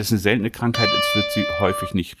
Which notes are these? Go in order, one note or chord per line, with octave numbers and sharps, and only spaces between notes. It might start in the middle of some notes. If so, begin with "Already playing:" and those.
D5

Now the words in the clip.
es eine seltene Krankheit ist, wird sie häufig nicht